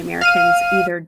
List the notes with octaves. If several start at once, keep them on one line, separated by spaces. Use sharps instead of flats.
F5 F6 D#7